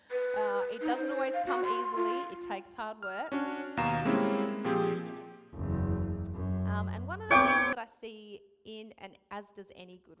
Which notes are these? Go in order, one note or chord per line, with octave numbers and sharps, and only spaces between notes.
B4
D#4
C5
F5
F#4
C6
F4
F6
C#4 D4 F#4 C#5
D#2 B2 F5 A#5 E7
G3 G#3 A#3 C4 C#4 E4
A#2 F3 C4 G4 G#4
F#1 E2
F#2
B3 C4 C#5 G5 D6